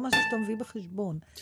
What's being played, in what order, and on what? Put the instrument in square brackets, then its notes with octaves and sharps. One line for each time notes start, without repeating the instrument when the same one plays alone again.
[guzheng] A5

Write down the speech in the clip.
משהו שאתה מביא בחשבון.